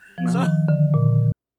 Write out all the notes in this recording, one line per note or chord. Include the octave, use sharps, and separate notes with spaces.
F3
D#3
D3
A#2